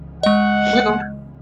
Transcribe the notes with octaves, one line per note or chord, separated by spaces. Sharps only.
G#3 D#5 F#5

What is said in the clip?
Bueno,